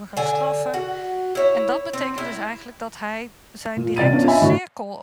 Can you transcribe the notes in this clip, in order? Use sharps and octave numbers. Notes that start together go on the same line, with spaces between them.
D3 G#5
F#4
E4 C#5
C4
E4
A#2
C3 D5 A6 D#7
B3 C#4 D4 F4
D#5 E5 G#5 B5
A2 D3 A3 E4 F#4